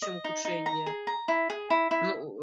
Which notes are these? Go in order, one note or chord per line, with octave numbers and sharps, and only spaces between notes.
D#5
D#4
D#4
A#5
G#4
A#5
E4
G#4
E4
E4